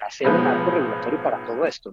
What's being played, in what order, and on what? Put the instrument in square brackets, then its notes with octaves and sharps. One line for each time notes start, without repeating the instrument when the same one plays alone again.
[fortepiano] B1 A2 F3 G#3 B3